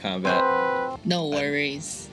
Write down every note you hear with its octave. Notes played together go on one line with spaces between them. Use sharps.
C4 F#4 B4 C5 G#5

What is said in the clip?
combat. No worries.